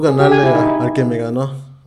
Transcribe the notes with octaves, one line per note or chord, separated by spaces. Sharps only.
G#4
G4
G#5
E4
D#4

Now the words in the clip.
ganarle a- al que me ganó,